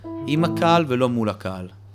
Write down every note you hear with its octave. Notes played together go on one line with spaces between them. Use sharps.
E4
C#3
A2 D#3
E3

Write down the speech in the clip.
עם הקהל ולא מול הקהל.